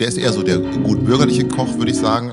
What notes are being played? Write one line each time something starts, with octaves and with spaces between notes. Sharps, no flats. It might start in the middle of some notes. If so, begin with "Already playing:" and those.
F#3
C#4 F#4 C#5
C#2
C3 D#3 G#3
C2
C3 F#3 A#3
D#3
A#3 D#4
F#2